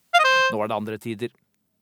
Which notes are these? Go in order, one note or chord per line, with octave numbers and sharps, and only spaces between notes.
F5
D#5
C5